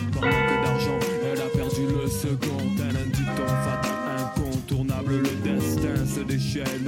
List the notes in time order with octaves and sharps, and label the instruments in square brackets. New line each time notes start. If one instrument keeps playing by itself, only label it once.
[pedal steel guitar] A#4 B4 F#5 A5
[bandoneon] C4 D#5
[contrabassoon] C#3
D#2